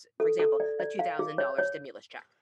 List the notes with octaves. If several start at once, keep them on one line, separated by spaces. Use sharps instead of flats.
A4
A4
D5
D5
F5
G#4
C#5
C#5